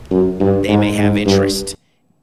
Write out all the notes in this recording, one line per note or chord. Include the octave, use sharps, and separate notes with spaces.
F#2
G2
G#2
G#2
G2